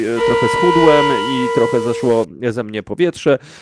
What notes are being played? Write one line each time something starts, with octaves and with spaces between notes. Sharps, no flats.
A#4 B5